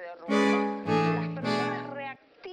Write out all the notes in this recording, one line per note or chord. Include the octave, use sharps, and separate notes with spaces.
G#3 C#4 G#4 B4 D5
A2 E3 A3 D4 G#4
B2 A3 D4 G#4 D5